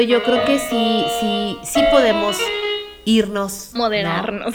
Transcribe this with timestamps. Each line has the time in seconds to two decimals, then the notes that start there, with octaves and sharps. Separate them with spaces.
0.10 G#3
0.23 A#3
0.35 B3 D#5
0.71 A#3
1.75 C#4 E5
1.92 D#4
2.10 E4
2.28 F#4
2.39 A#4
2.45 G#4
2.62 G#4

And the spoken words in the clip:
yo creo que sí, sí, sí podemos irnos. Modernarnos.